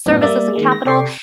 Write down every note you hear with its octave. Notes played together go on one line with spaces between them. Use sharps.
F#2 A2 B3 C4 D4
G3 A#3 D5 E5
D#3 G#3 A#3
A#6
C3 A4 D5 G5 C#6 C7